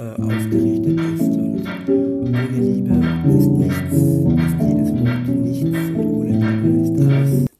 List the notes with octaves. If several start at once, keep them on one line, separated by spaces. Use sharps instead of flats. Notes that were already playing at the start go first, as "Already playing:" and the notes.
A2
F#3 B3 E4
E3
A3 C#4
F#3
C#4 G4
B2
G3 B3
E2
C#3 E3 G3 D4
F#2
C#3 E3
E2
D3 A3
B2
F#3 C#4
E3
A3 D4 A4
A2
E3 B3
C#3
F#3 B3